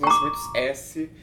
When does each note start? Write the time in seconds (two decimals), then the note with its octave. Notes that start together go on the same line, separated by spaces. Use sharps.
0.03 C#6
0.07 A#5
0.10 D6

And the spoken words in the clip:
lançamentos S